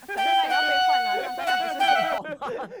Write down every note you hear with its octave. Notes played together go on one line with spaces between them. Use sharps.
G5
F#5
F#5
G5
F#5
E5